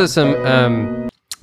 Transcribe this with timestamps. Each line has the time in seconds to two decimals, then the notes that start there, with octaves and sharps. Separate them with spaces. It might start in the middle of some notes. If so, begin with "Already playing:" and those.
0.23 B2 B4 D#5
0.47 A#3
0.72 B2